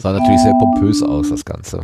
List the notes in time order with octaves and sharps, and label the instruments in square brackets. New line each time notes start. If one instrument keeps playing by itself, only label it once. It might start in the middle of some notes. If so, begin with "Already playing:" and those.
[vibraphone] B3 E5 G5
D4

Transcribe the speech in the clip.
Sah natürlich sehr pompös aus, das Ganze.